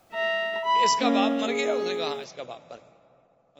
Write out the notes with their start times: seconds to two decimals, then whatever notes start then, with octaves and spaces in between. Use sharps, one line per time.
0.13 E5 A#5
0.65 B5
1.00 A#3 C#4
1.49 G#4